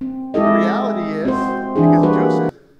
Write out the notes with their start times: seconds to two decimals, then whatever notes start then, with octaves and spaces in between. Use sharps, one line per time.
0.01 C4
0.34 G#3 E4 G4 A4 D#5
1.25 C4 F#4 C5
1.76 E3 D4 E4 G#4
2.03 G3 A#3 F#4 B4